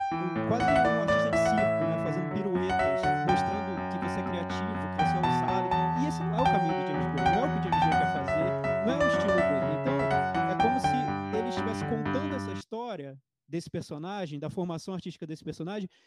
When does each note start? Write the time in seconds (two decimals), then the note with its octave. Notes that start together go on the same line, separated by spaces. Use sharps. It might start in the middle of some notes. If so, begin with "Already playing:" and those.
Already playing: G5
0.11 E3
0.36 A2
0.59 E3 F#5
0.68 E5
0.76 F#5
0.85 E3 D5
1.08 A2 D5
1.33 E3 E5
1.46 F#5
1.58 A2 E5
1.81 E3
2.06 D3
2.31 F#3
2.55 F#2
2.70 F#5
2.79 F#3 E5
3.03 D3 F#5
3.28 F#2 G5
3.53 F#2
3.77 F#2
4.02 F#2
4.26 F#2
4.50 F#2
4.75 F#2
4.98 E2 G5
5.23 B2 A5
5.48 F#3 A5
5.71 E2 A5
5.96 E2
6.21 E2
6.39 A5
6.45 F#3 G5
6.69 F#3
6.94 E2
7.18 F#3 F#5
7.26 G5
7.33 F#5
7.43 E2
7.66 E2
7.72 A5
7.82 G5
7.91 F#2 F#5
8.16 F#2
8.28 E5
8.41 C#3
8.64 F#2 E5
8.89 E3
9.00 D5
9.13 F#2
9.28 D5
9.38 F#2 E5
9.62 C#3
9.87 C#3
9.99 E5
10.11 F#2 F#5
10.35 E3 F#5
10.59 F#2 G5
10.83 D3 G5
11.08 G2
11.33 F#3
11.57 G2
11.81 D3
12.06 G2
12.30 G2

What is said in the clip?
um, quase um artista de circo, né, fazendo piruetas, mostrando que você é criativo, que você é ousado. E esse não é o caminho do James Gray, não é o que o James Gray quer fazer, não é o estilo dele. Então, é como se ele estivesse contando essa história desse personagem, da formação artística desse personagem,